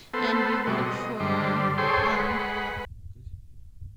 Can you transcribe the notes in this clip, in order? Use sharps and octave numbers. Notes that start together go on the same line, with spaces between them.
B3 A4 C5
B2 G3 G#3 C4 F#4
D#5
G2 D3 G3 C5
G#4 A4 C5 C#5 G5 C6
G#3 B4 F#5